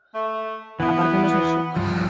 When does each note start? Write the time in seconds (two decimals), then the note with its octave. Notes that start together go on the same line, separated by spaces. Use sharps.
0.14 A3
0.80 E3 B3 E4
1.76 G2 F3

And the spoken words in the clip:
A part que no és ni suc.